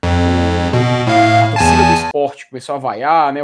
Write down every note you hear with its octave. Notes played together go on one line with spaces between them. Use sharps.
F2
B2
A2 F5
E2 G#5 A5